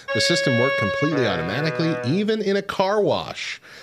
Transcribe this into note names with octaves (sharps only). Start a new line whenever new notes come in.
C#5
B2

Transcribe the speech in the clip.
The system worked completely automatically, even in a car wash.